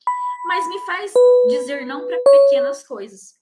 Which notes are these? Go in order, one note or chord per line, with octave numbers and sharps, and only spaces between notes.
B5
B4
C#5